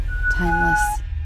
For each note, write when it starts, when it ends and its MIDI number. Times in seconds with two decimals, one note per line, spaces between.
0.10 0.82 90
0.45 0.94 80